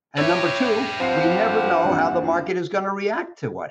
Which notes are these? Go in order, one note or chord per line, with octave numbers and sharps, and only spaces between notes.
G4 B4 C#5 E5 E6
G2 F3 C4 F#5 C7
A#1 F2 A#2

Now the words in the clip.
And number two, we never know how the market is going to react to what